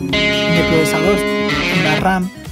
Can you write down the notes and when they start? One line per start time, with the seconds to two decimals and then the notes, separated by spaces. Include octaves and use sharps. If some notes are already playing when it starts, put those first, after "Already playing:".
Already playing: F2 C#3 F#4
0.13 G#3
1.49 D3
1.62 F3
1.73 F#3
1.85 G#3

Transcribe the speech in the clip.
En el Mm. procesador, en la RAM,